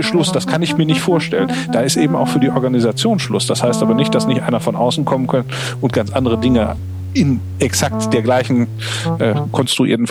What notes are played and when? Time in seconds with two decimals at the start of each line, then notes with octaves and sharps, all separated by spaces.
0.02 A3
0.14 G3
0.25 E3 F#3
0.38 F#3
0.47 C4
0.50 E3
0.69 D4
0.90 C4
1.10 D4
1.39 C4
1.48 B3
1.56 C4
1.68 B3
1.96 B3
2.06 C4
2.16 B3
2.25 E3
2.53 D3
2.82 C3
3.24 B2
3.66 E3 A3
5.37 C3
5.65 B2
5.93 G2
6.22 F#2 A3
6.51 E2
6.78 F#2
7.91 A2 A3
9.05 E3
9.34 D3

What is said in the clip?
ist Schluss, das kann ich mir nicht vorstellen. Da ist eben auch für die Organisation Schluss. Das heißt aber nicht, dass nicht einer von außen kommen könnte und ganz andere Dinge in exakt der gleichen äh, konstruierten